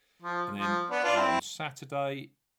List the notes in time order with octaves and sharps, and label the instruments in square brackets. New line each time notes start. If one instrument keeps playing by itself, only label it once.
[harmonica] F3
F3
B3 D4
D4 F4
C4 E4